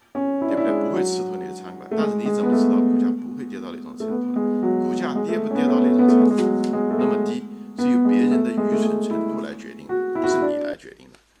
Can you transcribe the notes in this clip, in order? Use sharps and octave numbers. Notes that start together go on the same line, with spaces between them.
C#4
E4
D4
E4
G#3
F#3
A3
G#3
G#3
B3
A3
A3
B3
G#3
F#3
G#3
A3
C#4
B3
A3
B3
A3
B3
A3
G#3
G#3
F#3
G#3
A3
G#3
B3
G#3
B3
A3
G#3
A3
G#3
E4
F#4
E4
F#4
E4
D4